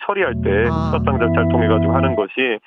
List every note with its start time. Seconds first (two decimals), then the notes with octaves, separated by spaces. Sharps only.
0.23 E2 B2 F#3 A3
1.16 F#2 E3 B3 E4 E5